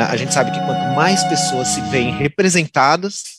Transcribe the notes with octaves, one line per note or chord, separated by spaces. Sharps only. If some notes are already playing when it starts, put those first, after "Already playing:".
Already playing: D#3 F#3 C#4
F#5
F2 D#3 G#3 D#4